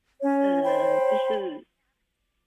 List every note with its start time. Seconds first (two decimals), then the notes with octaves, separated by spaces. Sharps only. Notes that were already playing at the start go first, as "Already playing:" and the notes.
0.21 C#4 C#5
0.64 C5 G5 B5